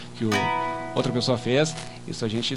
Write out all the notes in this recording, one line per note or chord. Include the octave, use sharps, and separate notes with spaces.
B3 E4 A#5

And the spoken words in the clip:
que o, outra pessoa fez. Isso a gente